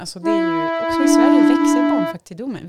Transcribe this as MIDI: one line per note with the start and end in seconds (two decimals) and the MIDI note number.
0.25 2.11 64
0.99 1.56 62
1.58 2.02 62